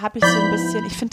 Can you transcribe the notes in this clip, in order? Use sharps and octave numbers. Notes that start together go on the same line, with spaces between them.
G#2 F3 B3 E4 D5 B5 G6 B6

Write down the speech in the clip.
habe ich so ein bisschen, ich finde